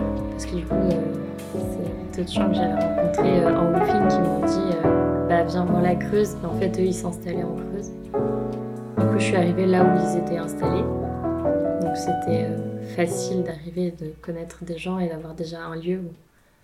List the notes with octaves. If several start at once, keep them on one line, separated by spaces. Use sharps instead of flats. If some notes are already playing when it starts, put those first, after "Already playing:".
Already playing: G#2 G#3 C#4
F#2 C#3 E3 G#3 C#4 E5
G#2 F#3 C#4
G#2 G#3 D4 E5
F#5
E5
D5
C#3 E3 A3 G#4
E4
F#4
G#4
F#4
D3 G#3 C#4 F#4
E4
E2 B2 F#3 B3 D4 E4
E2 C#3 G#3
A2 F#3 A3 F#4
C#3 F#3 A3
B2 A3 C#4 G#4
A2 G#3 C#4
D3 G#3 D4 F#4
E2 B2 F#3 C#4 A4
F#4
E4
F#2 E3 B3 D4 D5
E5
F#5
F#5
A2 G#3 B3
B2 F#3 B3